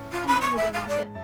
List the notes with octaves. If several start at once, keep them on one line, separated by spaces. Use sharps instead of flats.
F4
B5
C#6
E5
F5
D5